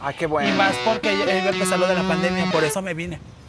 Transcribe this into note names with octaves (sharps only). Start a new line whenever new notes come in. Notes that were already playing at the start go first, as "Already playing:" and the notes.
C#4 D#4
F#4 B4
D4
F#4
F#3
A4 D#5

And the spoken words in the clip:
Ah, qué bueno. Y más porque iba a empezar lo de la pandemia, por eso me vine.